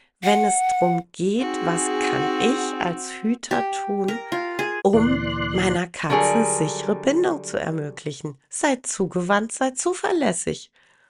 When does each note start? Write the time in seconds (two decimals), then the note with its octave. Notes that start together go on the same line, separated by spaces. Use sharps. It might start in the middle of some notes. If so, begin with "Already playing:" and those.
0.24 F#5
1.39 C4 D#4 F#4 G#4
3.51 G4
4.08 A#4
4.32 F4
4.59 G#4
4.93 D2 A#2 E3 D5 C6 F#6
6.10 D3 F#3 G3 F4 G#4 A#4